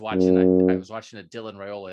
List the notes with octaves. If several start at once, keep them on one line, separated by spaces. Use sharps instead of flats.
F#2